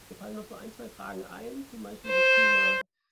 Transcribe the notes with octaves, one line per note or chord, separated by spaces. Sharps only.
C5